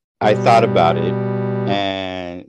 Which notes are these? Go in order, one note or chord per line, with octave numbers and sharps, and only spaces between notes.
B2 G3